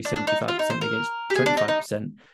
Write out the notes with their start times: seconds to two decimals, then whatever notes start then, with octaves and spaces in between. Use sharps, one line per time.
0.05 D4
0.16 D4
0.27 D#4
0.48 F4
0.59 D#4
0.70 C5
0.81 A#4
1.30 G4
1.35 G#4
1.46 D4
1.57 D#4
1.68 D#4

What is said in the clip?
75% against 25%,